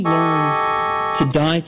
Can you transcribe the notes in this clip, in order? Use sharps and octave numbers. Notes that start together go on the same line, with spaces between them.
G4 A4 D#5 G#5 C#6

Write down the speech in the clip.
learn to die